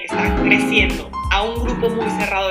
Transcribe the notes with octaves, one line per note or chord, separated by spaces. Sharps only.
B1 G#2 G#4 E5 A5
A#2 D#3 E3 G3 G#3 C4
C6
A#5
D#2 F#3
B1 A5